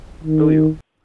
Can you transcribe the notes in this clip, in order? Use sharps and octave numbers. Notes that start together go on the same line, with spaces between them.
D#3